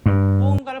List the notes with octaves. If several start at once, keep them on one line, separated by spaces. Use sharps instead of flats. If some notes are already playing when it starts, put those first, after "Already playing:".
G2